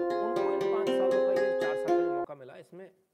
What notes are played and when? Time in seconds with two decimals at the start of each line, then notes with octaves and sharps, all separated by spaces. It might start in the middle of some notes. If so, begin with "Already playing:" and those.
Already playing: C4 F4
0.10 G#4
0.36 G3
0.61 G3
0.87 C4
1.11 G#4
1.36 G#4
1.61 G#4
1.88 F4